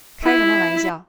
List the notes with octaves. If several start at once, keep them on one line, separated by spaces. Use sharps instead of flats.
E4